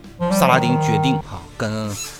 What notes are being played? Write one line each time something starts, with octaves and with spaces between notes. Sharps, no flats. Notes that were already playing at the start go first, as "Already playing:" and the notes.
F3
G3
F3
D#3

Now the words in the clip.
萨拉丁决定哈，跟